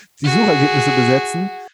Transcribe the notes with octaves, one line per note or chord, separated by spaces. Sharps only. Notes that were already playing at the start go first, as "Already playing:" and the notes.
F#4 G#4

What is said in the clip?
die Suchergebnisse besetzen